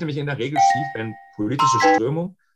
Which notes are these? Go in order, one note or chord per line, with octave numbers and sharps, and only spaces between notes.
F5 G5
A#6
A#5 C6 E6
D#4 B4 G5 G#6 B6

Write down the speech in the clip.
nämlich in der Regel schief, wenn politische Strömung